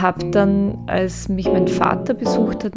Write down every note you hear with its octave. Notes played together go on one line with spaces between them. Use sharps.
D#2 F3
A#1
B2 D3 F3 F#3 G#3 C#4
F#2 F3 A3 B3 C4 D4